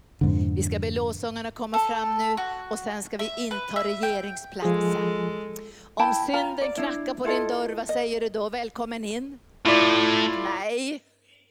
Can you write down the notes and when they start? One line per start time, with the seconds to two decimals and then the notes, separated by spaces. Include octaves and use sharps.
0.21 F2 G#2 D3
1.74 A4
2.37 F#4
3.19 E5
3.51 B4
3.76 E5
4.03 G5
4.62 F3 G#3 G#4 A4
5.99 E4 G5 A5 B5
6.34 F4 A#5
6.61 D5
6.77 D4 E4
7.25 E4 F4 A4 D#5
7.89 D#5
9.66 A2 E4 F4 D5